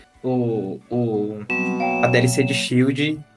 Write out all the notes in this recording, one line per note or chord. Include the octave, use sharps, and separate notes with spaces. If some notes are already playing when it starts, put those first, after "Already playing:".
B2 F#3 G3 C4 E7
F#3 A#3 C#5 F5 G5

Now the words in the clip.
o, o, a DLC de Shield